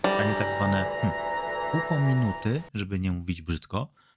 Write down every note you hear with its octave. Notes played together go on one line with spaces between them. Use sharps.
D2 E3 G3 A#5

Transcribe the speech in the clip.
a nie tak zwane hmm, pół po minuty, żeby nie mówić brzydko,